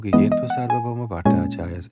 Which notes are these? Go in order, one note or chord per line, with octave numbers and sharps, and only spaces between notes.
E3 G#3 B3 D#5
D#5
F#5
G#5
A#2 G#3 C#4 G#5